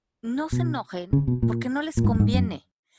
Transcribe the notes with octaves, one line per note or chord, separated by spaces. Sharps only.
B2
C#3
B2
A#2
A#2
G#2
F#2
G#2
F#2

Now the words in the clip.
no se enojen porque no les conviene.